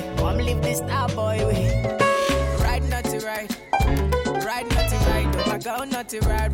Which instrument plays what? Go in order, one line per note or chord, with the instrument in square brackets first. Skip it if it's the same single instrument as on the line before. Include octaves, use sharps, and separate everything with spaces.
[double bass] B1
D3
G1
G2
A#1
[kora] C#5
[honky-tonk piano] G5
C#3
G3
B4
G4
[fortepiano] A#4
[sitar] E5
B3
[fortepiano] G3 C4 E4
C2 D3
[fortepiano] C5 D#5 [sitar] D5